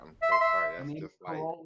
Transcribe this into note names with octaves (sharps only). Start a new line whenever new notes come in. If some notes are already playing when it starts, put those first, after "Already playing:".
E5
C6
E5